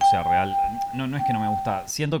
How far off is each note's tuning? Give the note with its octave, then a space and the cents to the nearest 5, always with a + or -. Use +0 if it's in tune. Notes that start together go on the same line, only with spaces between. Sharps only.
G5 +15
G5 -10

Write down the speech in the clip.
o sea, real. No, no es que no me gusta. Siento